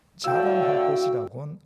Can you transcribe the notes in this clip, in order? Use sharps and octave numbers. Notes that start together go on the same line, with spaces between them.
A2 D3 F#4 F5 G5 E6